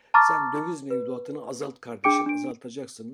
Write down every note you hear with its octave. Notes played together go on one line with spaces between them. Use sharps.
A5 A#5 C#6 D6 F6 A6
B4
D4 G#4 G5 D6 C#7 D7
D4 D7